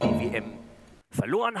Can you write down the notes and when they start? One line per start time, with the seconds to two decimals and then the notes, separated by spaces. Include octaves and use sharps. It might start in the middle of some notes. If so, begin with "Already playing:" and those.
0.01 F2 D3 D#3 G#3 A#3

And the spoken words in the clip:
die WM verloren